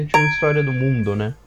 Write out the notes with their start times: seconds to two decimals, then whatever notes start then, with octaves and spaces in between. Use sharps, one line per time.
0.14 A#5 G#6 D7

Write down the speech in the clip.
gente chama de história do mundo, né?